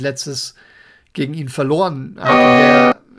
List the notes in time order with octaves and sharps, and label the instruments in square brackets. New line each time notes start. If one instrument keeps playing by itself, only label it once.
[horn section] B3 G4 C#5 D#5